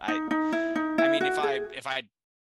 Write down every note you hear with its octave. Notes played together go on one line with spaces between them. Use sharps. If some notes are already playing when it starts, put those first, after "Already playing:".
D#4
D#4
E4
D#4
E4
F#4
G#4